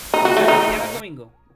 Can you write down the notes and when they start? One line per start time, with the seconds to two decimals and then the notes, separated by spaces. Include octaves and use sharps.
0.14 D#4
0.25 F#4
0.37 A3
0.48 D#4